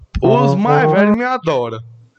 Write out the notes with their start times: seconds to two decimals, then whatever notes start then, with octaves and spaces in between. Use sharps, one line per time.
0.23 C3
0.37 C#3
0.66 D3
0.80 D#3
0.95 G#3